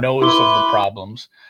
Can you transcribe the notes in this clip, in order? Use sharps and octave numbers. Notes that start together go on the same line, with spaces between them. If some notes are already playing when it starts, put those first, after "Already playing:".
E4 B4 C6 D6 G7